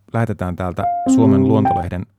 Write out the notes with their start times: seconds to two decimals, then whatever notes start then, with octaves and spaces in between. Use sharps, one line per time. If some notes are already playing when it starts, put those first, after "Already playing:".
0.81 F5
1.06 C4
1.22 C3
1.65 G5